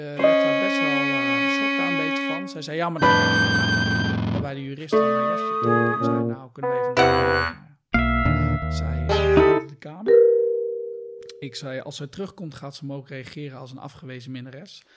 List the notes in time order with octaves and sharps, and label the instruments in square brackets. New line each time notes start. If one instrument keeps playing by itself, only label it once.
[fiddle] C#4 [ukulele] C5 D#5
[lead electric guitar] F2 A2 [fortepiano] D4 B4 B5 [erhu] G6
[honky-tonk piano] A3 [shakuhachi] D5 [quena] D#6
[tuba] A#2 [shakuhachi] G#4
[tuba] A#2 [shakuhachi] C#4
[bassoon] B3
[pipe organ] E2 F#6 [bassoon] G2 [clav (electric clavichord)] C3 B4 [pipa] E4 F#5
[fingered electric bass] B1 A#3 [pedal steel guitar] E5 F5
[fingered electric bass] D#2 A#2 D3
D#2
[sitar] G3 G#3
[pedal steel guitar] D#4 E4 A4
[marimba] G4 A#4 B4